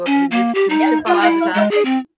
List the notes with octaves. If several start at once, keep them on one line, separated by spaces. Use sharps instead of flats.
C#4
A#3
G4
D#4
F4
E4
G#3
G#4
C4